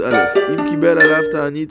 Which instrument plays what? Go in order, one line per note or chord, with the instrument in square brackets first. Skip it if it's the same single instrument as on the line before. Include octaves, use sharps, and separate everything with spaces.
[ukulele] A#4 D5 F#5
G4 D5
D4
[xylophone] A#4 A6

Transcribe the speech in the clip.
Aleph, Im Kibel Alav Ta'anit